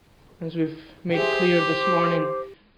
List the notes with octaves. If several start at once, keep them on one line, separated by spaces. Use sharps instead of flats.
G4 G#4 C5 E5
C5 D6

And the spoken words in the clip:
As we've made clear this morning,